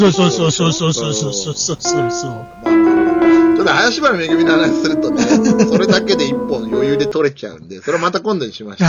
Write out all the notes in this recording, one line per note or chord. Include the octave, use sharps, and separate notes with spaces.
G4
F#4
F4
E4
F#4
F#4
F4
E4
F4
E4
E4
D#4
D4
D#4
D4
A#3
A3
B3
C4
B3
B3
G#3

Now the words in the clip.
そうそうそうそうそうそうそうそうそうそう。まあまあまあ。ちょっと林原めぐみの話するとね、それだけで一本余裕で取れちゃうんで、それはまた今度にしましょう。